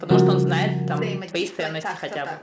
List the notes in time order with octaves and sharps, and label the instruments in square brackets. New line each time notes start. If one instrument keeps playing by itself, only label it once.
[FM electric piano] C#3 F3 G3 F#4 A#4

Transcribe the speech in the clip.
Потому что он знает там твои ценности хотя бы.